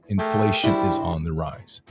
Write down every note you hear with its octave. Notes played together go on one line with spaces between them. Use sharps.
A3 G4 G#4 A#4
G3 C4 D4 E4 F#4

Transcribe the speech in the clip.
Inflation is on the rise.